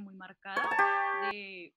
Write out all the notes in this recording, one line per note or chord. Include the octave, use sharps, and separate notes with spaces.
C#5
A#5
A5
G4